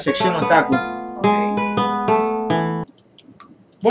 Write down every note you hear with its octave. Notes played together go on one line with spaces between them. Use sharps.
C#5
A3
B3
F4
G#3
B4
B3
A3
E3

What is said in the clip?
sección otaku. Ok. Vos